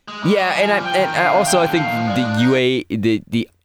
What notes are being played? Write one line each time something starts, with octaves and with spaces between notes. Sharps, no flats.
G#3
G3
F3 G#5
G3
F3 G5
D#3
D3 F5
C3
D#3 G5
F3
D3
D3 F5
D#3
F3
G#3 D5
D4
D#4